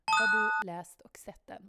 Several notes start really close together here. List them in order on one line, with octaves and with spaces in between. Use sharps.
A5 D#6 F#6